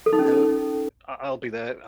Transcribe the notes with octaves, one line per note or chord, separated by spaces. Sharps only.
A4
D#4
C#4